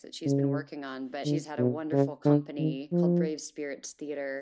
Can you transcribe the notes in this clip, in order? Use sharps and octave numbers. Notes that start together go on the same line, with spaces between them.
C#3
D3
B2
C#3
D3
D#3
F3